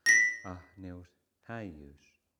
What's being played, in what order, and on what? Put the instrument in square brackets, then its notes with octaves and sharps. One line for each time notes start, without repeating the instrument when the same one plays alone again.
[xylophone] A#6 B6